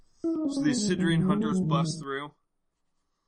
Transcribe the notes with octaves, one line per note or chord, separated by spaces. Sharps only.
E4
D#4
C#4
C#4
B3
G#3
F#3
F#3
E3
F#3
G#3
A3
F#3
D#3
E3
D#3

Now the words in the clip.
So these Sidrian hunters bust through.